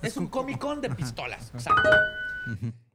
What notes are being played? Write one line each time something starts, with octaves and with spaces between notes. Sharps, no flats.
D#6
F#6
D#5
F#6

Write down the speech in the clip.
Es un Comic Con de pistolas, exacto, güey.